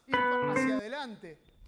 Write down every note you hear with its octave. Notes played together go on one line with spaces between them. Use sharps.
B3 B4 B5
D3
C4 C5